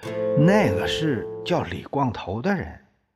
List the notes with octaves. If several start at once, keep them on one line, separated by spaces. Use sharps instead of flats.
A2 F3 A3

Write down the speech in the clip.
那个是叫李光头的人。